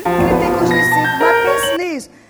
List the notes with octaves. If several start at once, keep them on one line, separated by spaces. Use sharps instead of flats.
F3
G#1
B3
F3
B2
A#6
A5
G6
A#4
G6
C#5
F#7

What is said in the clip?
critica os discípulos, mas pense nisso.